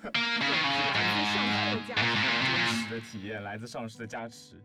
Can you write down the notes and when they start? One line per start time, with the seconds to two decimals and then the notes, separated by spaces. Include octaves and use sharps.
0.16 A#3
0.41 C#3
0.53 D#3
0.64 C#3
0.95 G#2
1.97 G#2
2.02 A#2
2.16 G#2
2.23 C3
2.28 A#2
2.41 C3
2.56 A#2